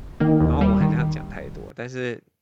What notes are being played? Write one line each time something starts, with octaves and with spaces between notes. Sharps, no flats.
D#3 A#3
D#2
G3
D#3